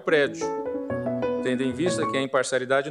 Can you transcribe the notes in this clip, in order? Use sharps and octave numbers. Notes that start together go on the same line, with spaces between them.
C#4
E3
C#4 A4
C#4
B4
C#4
B2 C#5
B3 E5
B3 B4
B3
B3
B2
A2 C#5
A3 C#6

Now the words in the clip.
prédio, tendo em vista que a imparcialidade